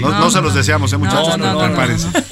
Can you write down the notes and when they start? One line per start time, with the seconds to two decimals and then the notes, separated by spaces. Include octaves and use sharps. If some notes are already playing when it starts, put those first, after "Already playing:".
0.23 A#3
0.35 D3
0.47 G2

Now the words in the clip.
No, no se los deseamos, ¿eh, muchachos? No, no, no, prepárense.